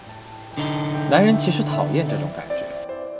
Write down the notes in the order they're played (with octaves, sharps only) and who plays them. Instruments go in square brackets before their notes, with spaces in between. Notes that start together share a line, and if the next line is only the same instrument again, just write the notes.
[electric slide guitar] D3 D#4